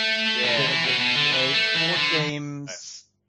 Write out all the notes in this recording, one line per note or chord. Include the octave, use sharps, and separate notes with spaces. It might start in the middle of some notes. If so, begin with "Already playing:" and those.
Already playing: A3
B2
D3
E3
B2
B2
D3
E3
A3
E3
D3